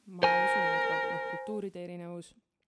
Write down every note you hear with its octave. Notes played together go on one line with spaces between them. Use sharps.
A#4 C5 G#5